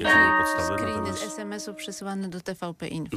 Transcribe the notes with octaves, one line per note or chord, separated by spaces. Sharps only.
D#4 C#5 D#5 A#5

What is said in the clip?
jakie były podstawy. screeny Natomiast z SMS-ów przesyłane do TVP Info.